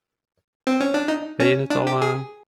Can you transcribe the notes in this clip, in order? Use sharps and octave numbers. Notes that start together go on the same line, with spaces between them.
C4
C#4
D4
D#4
C#4
D4
G4
G#4